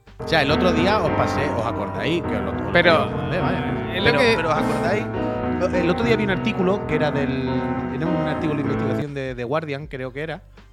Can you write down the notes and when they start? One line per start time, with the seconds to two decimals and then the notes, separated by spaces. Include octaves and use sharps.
0.19 E1
0.49 E2 B2 F#3 A3
0.78 G1
1.07 G2 F#3 C4 D#4
1.36 F#2
1.64 D#3 G3
1.95 E1
2.24 E2 D#3 F#3 B3
2.53 B1
2.81 B2 A3 D#4
3.10 F#1
3.39 E2 C3 F#3
3.68 A2
3.98 G3 C4
4.26 B1
4.56 B2 A3 C4 D#4
4.86 A2
5.14 F#3 B3 D#4
5.43 E2
5.73 D#3 F#3 C4
6.02 C2
6.31 B2 F#3
6.60 E1
6.89 E2 C3
7.18 E2
7.47 C3 F#3 C4
7.77 E2
8.06 D#3 F#3 C4 D#4
8.35 A1
8.64 A2 E3 A3 E4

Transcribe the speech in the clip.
O sea, el otro día os pasé, os acordáis, que os lo, os lo- Pero, os mandé, vaya. eh, lo Pero, que- pero os acordáis, el otro día vi un artículo que era del. Era un artículo de investigación de The Guardian, creo que era.